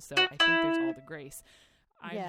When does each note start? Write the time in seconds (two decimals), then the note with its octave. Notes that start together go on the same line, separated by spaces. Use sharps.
0.17 F#4
0.40 E4